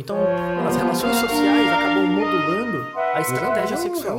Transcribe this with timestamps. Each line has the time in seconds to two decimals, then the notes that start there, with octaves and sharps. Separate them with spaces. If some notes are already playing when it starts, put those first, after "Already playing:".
0.12 F3 C#5
0.56 G3 A#3 B3
1.03 A#3 F#4 F5
1.32 D4 A#4 F5
2.21 D#5
2.94 B4 E5 F#5 C6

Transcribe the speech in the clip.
Então, as relações sociais acabam modulando a Mas é- estratégia mas é um- sexual.